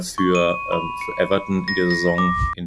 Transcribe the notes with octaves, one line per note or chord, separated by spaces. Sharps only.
C#6
D#7
B5
C#7
A#6
A#6
D6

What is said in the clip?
für ähm, für Everton in der Saison in